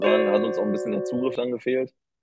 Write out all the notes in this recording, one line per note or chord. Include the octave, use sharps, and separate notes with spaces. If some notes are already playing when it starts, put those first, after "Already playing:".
F#4 C5 D5